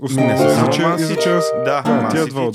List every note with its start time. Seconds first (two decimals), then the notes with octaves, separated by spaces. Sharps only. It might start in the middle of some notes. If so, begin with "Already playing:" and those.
0.18 D#5 G5
0.39 G#2 A3 F#4 C5 F5
0.53 F2 A#2 C#3 F3
0.79 D#4
1.15 G4 A#4 D#5
1.85 F#3 G3 A#3 B3 D4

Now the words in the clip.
Основно не и за, само че... Ман и за Сити. Челси. Да, Да, тия два отбора.